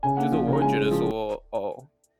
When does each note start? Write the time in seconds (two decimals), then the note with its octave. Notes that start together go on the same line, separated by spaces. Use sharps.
0.03 C#3 G#5
0.17 A#3 F#5
0.32 F3
0.47 C#3
0.53 A#5
0.62 G#3 G#5
0.76 G#3
0.91 F3